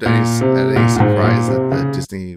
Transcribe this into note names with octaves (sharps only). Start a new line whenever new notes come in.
A#2
C3
A#2
A#2
G#2
A#2
C3
C#3